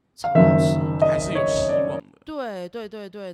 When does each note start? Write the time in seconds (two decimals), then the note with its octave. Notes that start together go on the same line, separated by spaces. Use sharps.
0.24 F5
0.35 F#1 F#2 D#3 E5
1.02 D#5
1.35 C#5
1.69 D5